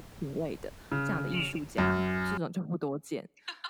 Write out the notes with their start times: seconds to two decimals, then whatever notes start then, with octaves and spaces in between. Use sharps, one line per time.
0.92 C#3
1.78 F#2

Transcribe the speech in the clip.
品味的这样的艺术家，嗯、这种就不多见，